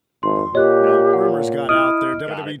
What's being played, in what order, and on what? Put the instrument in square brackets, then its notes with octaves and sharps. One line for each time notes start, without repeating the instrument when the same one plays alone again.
[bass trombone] G#1 [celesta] C6
[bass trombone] A#2 [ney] G4 [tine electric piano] C#5 [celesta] D#5 F#6
[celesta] F#5
[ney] E4 [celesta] D#5 F6 D7 [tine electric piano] D#6